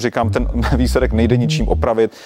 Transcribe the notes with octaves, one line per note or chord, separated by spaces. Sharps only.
G2
G1
C2
C#2
B1
A#1
E2
B2
D#3
F#1
D#2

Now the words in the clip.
Říkám, ten výsledek nejde ničím opravit.